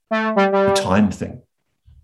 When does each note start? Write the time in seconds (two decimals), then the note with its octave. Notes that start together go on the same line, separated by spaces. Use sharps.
0.11 A3
0.36 G3
0.52 G3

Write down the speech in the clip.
a time thing,